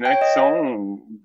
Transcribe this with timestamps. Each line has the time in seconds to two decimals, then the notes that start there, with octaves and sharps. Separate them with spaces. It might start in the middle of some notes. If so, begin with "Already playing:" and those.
0.05 G5
0.13 C#5
0.21 D#5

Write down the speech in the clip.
né? Que são